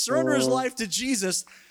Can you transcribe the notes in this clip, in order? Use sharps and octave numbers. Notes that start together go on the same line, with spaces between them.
C3